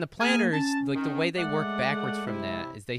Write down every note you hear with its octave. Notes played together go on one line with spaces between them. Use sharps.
A#3 G#4 A#4 G#5
C#4 A5
D#3
G#3 A3 D5 F#5
C3 E4